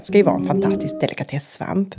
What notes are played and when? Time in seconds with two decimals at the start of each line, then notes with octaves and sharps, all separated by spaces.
0.09 F#3
0.23 C#4
0.37 F#3
0.52 G3
0.66 D#4
0.80 D#4